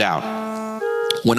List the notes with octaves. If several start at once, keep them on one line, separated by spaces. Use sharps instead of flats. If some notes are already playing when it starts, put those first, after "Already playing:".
A3
G#4 A#4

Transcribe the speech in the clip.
out. When